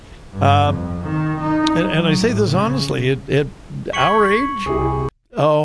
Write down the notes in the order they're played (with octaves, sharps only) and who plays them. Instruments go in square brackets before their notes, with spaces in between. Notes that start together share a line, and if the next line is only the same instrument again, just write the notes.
[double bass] G2
F2
D#3
D#4
F#3
A2
C#3
[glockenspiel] C#6 C#7 F#7 [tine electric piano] G#6 B6
[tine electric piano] C2 C3 E4 [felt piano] G4 G#4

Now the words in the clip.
Uh, and, and, I say this honestly, at, at our age, a